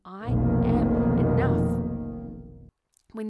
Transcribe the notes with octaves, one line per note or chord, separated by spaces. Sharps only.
F1 B1 D#3 A#3